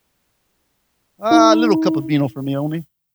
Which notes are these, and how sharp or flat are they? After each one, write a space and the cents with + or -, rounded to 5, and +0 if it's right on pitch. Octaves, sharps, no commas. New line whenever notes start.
D#4 +45